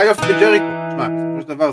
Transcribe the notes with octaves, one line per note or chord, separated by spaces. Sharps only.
E3 D#4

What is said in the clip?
היופי בג'ריקו. תשמע, בסופו של דבר